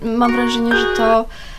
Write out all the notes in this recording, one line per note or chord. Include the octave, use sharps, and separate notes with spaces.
F#4 A#4 C#6
F#4 G#4 G6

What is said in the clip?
mam wrażenie, że to,